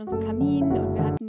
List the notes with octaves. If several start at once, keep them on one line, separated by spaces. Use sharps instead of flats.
F#4
F#1 A3 A4
F#2 D3
E4
F#1 F#4
D3